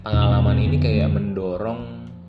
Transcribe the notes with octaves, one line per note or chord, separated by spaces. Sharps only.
E2 B2 D4
C4
C4
F2 D3 B3
A3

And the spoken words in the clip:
pengalaman ini kayak mendorong